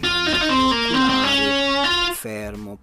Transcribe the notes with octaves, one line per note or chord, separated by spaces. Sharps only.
F4
D#4
F4
D#4
C4
A#3
C4
C4
C#4
F4